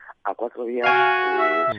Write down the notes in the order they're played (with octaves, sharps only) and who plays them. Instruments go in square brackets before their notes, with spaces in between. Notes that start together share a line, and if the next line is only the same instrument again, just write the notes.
[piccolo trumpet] F#4 [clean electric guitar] F5 G#5
[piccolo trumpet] E5